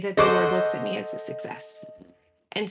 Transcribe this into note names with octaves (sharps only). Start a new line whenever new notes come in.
G#4 A4 C5 D#5 F#5 C#6 D6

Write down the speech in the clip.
that the Lord looks at me as a success. And